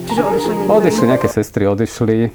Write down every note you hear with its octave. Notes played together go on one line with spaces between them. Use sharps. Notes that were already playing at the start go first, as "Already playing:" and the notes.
Already playing: C3 F3
A#5
D3 G#5
G#4
A#4
F3 G#4
F3
A#2 C5
D5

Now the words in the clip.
Čiže odišli niektorí? Odišli, nejaké sestry odišli,